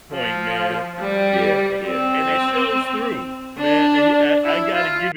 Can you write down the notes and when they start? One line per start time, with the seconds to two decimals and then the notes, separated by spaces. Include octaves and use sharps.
0.12 F3
0.99 G3
1.85 C4
3.58 D4
4.44 E4
4.74 F4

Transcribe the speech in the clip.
point, man. Yeah, yeah. And, it shows through, man. I, I got to give